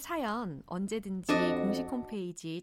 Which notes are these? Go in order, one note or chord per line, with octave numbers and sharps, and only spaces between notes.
F2 D4 F#4 D#5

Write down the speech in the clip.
사연 언제든지 공식 홈페이지